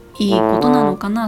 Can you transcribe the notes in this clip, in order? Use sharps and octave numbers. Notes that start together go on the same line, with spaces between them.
A2
D3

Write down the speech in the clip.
いいことなのかな？